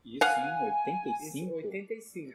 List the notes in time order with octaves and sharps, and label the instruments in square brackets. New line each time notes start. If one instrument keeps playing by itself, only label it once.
[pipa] F5 F#5 [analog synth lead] G#5